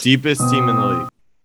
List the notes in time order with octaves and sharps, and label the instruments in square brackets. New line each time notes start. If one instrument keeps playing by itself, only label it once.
[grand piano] B2 [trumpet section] C4 D#6